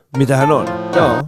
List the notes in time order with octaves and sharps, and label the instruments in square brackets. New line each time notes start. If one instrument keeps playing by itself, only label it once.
[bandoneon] A2 [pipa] A#4
[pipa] A4
[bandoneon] F3
[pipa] F4
[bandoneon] D#4 [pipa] F#4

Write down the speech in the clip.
Mitä hän on? Joo. Joo.